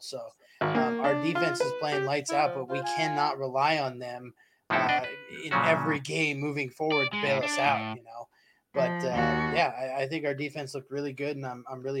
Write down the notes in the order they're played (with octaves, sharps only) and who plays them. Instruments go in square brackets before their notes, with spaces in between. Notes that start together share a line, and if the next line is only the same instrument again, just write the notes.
[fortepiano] G#1
A#3
D4
F4
B4
G4
[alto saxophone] E4
F3
[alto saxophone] F4 [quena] C5
[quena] G#5
[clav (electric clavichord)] A2 F3 B3 D#4 E4 A4
D4 D5 D#5
B4
A#2 C#3 F3 F#3 C#4 F#4
[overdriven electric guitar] D5
G#3
A2
D4
A2
[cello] F3
D#2 F#4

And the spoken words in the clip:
So um, our defense is playing lights out, but we cannot rely on them uh, in every game moving forward to bail us out. You know. But uh, yeah, I, I think our defense looked really good, and I'm, I'm really